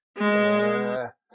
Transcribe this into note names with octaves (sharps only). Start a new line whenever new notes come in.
G#3